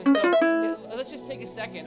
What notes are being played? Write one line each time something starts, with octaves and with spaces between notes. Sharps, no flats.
C#4
D#5
F4
E5
E4